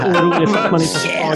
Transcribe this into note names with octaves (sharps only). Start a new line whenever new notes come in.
F#2 C5
B4
F2 A#4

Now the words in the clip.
vara orolig för att man inte har